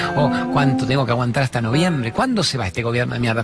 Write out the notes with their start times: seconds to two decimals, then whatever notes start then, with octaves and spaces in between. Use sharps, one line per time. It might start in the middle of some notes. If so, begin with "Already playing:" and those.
Already playing: F3
0.19 B3
0.49 C4
1.73 F#3